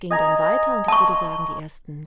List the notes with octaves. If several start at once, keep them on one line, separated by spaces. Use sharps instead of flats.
D#5 G#5 A#5
A5 C#6